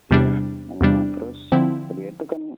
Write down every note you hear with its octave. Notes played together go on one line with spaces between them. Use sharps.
E2 C3 G3 D4
E2 C3 G3 D4
D3 F3 C4 E4